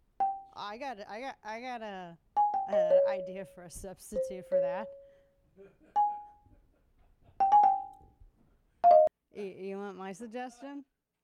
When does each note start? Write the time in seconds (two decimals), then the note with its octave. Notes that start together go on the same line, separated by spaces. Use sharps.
0.20 G5
2.37 G#5
2.54 G5
2.73 D#5
2.91 C#5
4.16 C5
4.52 C#5
5.96 G#5
7.40 G5
7.52 G#5
7.64 G5
8.84 F5
8.91 D#5